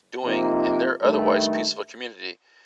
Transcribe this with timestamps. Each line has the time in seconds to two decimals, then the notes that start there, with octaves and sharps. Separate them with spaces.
0.24 C3 F3 A#3 D#4
1.01 G2 D#3 A3